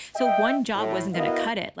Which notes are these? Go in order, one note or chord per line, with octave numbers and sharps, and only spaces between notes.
D#5 E5 G5
A2
B3 E4 F#4 A#4 D#5 F5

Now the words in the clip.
So one job wasn't going to cut it.